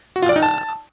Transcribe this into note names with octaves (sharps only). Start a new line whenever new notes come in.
F#4
F4
D5
D#4
A5